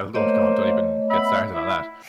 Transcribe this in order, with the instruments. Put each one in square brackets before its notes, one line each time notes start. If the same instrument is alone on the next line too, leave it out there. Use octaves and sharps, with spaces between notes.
[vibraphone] A3 C#5 D#5 [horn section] A#3 C5
[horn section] B3 E5 B5
E4